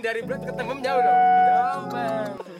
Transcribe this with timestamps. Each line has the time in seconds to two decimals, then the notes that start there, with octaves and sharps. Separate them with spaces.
0.21 G#1 F#3 A3
0.82 F#1 F#2 A#4 F#5
1.73 C3 F3 F#3 A3 A#3 G#4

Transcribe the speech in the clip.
dari berat ke temem jauh loh. Jauh, Bang.